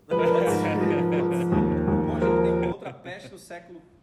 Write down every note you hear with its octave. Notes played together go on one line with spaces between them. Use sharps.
F3 B4
A#4
B4
G#2
F3
F3
D#2
D#2
F3 A#4 C5